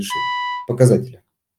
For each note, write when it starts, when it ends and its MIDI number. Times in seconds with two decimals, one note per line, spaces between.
0.11 0.62 83